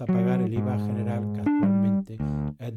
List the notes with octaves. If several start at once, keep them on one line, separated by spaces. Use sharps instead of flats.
F#3
G#2
D4
G3
D2